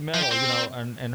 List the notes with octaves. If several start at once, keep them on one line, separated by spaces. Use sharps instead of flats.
F3
G4
C4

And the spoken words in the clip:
metal, you know, and, and